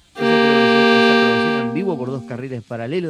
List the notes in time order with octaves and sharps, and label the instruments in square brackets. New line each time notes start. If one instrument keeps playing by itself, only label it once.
[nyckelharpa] A#3 G4